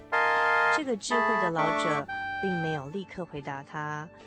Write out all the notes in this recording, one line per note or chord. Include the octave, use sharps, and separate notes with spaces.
A#4 D#5 F5 G#5 A5 C6
A3 G#4 A5 B5
A3 D4 E5 C#6 D6
G5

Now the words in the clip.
这个智慧的老者并没有立刻回答他，